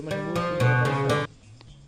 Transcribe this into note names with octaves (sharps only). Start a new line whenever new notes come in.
G3
F3
B2
C#3
D3